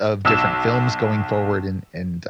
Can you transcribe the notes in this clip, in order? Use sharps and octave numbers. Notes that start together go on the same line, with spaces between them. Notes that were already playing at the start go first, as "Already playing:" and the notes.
B1 E6 E7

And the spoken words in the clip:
of different films going forward. And and